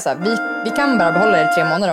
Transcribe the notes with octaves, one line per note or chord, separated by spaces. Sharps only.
D4
C4 D#4 F5
A#3 D4
C4 D#4 F5
C4 D#4
A#3 D4 F4
C5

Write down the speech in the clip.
Så här, vi, vi kan bara behålla er i tre månader